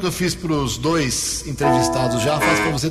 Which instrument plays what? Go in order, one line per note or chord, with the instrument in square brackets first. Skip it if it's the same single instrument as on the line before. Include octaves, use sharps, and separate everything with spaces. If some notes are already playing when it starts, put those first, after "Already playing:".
[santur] B3 E4 A5
[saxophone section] G#2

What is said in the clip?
que eu fiz para os dois entrevistados já, faço para você